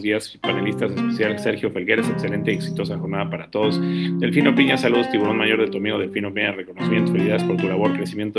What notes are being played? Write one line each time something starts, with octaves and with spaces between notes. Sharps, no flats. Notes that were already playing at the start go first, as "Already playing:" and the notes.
C#2 C3 G3 F4
A#3
G#3
A#3
E2 C3 G3 G#3
C#2 C#3 F3
A#3
C#4
C4
C4
G2 G3
C2 A#2 F3 C4
C#4
E4
F4
E4
C#4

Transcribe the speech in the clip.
días. Panelistas especiales, Sergio Felgueres, excelente y exitosa jornada para todos. Delfino Piña, saludos. Tiburón Mayor de tu amigo Delfino Piña, reconocimiento, felicidades por tu labor, crecimiento